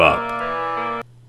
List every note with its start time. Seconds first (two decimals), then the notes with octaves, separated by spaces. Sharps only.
0.02 A#3 D5 E5
0.39 E3
0.75 A#3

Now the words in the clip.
up.